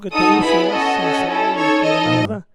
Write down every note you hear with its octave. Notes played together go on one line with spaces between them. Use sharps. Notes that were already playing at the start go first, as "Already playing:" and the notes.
D#4 F#4 A4 D#6
B3 E4 G#4 B5
C#4 F#4 A4 D#5
C#4 F#4 A4
C#4 E4 A4
D#4 A4 C#5
D#4 A4 D#5